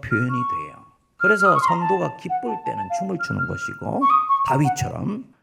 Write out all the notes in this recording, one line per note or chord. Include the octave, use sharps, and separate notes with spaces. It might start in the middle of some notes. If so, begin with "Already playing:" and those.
F6
C#6
F6
F6
D#6
C#6
C6
A#5
A5
F#5
A5
A5
A5
F5
F6
F6
C#6
D#6
C#6
A#5
F#5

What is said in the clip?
표현이 돼요. 그래서 성도가 기쁠 때는 춤을 추는 것이고 다윗처럼